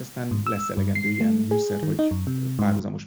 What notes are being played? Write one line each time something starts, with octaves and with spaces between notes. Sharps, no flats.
G#2
E6
G2
C7
A3
G#4
D#3
D#4
F#2
C3
G#2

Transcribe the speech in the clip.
aztán lesz elegendő ilyen műszer, hogy párhuzamos